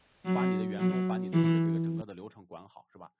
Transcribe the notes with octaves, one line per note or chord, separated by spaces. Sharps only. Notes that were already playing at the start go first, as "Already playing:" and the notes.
F#3
F#3
E3